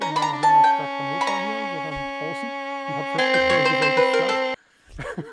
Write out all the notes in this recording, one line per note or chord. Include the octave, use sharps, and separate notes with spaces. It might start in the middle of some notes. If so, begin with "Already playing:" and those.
C#4 A#5
D#4
D4 B5
A#5
D4
A5
C#4
G5
B5
A#5
C#4
C4 G#5
G5
C#5
C5
C5
B4
A#4
A4